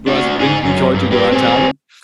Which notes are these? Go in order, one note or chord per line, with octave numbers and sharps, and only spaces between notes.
D4 F#4
D#4 G#4
F#2
G2
G4 B4
C4 G#4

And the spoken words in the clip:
Börse bringt, wie ich heute gehört habe.